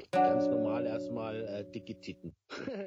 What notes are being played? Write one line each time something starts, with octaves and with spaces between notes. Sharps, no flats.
F#3 D4